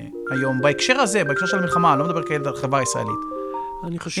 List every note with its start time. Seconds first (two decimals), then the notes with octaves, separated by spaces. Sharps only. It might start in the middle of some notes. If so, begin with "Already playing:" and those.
Already playing: D4
0.13 F4 A#4
0.27 F6
0.36 D4 G6
0.59 F4 G#4 C5
0.81 F4
1.05 A#4 D5
1.26 G4 G6
1.36 F6
1.48 C5 G6
1.72 G4 D#6
1.95 D5
2.18 F4
2.40 G#4 D5
2.63 G4
2.78 C6
2.86 A#4 D5
2.94 A#5
3.08 D#4 D6
3.31 G4 C5
3.54 G4 A#5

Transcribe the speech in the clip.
היום בהקשר הזה, בהקשר של המלחמה, אני לא מדבר כעת על החברה הישראלית. אני חושב...